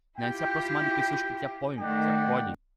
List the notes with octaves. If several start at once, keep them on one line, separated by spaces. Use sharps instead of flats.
E4 F4 G4 G5
D#3 A3 D5 F#5 G5